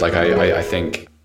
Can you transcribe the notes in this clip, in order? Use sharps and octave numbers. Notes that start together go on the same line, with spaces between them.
D5
F4
C#5
G#4
B4